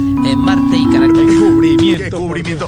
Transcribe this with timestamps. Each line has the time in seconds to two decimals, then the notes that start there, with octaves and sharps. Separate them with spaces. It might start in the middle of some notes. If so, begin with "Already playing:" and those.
Already playing: C#4
0.17 B3
0.44 C#4
0.58 C#4
0.71 B3
0.85 E4
0.98 E4